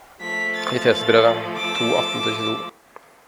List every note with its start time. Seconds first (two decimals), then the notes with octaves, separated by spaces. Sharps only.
0.21 F3 A3 B6
0.56 A6
1.57 D6 E6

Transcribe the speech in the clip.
i Efeserbrevet 2, 18-22.